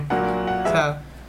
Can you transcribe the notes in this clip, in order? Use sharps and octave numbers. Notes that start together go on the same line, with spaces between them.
A#2 F#3 A#3 D4 F#5
F#5
E3 G#3 E5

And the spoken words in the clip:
O sea,